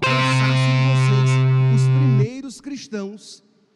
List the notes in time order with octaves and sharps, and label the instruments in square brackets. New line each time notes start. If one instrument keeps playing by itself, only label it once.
[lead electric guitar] C3 C5